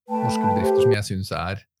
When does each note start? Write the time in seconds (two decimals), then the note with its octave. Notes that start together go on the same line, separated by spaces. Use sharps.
0.09 A3 B4 G5 A5
0.62 G4 C5